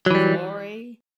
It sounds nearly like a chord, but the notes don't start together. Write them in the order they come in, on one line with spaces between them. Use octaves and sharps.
F#3 E3 G3